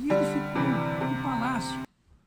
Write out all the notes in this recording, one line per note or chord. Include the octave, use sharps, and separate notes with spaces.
D3 G3
C3 E3
C3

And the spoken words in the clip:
E ele ficou no palácio,